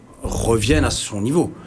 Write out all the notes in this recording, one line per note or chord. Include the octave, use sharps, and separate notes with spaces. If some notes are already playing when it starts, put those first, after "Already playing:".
G2
F2
E2
F2